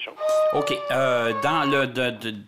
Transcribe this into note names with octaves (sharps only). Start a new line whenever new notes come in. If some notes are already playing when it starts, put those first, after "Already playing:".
D#5
D5
C#5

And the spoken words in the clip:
choses. OK. Euh, dans le, de, de,